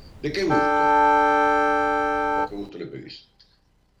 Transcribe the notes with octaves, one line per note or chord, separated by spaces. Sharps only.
D4 A4 G5